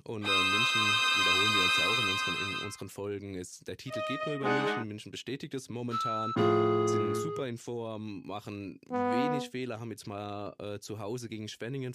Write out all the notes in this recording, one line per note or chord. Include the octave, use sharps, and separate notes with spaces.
C6 D#6 E6 G6
D#5
G#3 D4 D#4 G#4 F#5
E6
A2 F3 F4 G#4
B3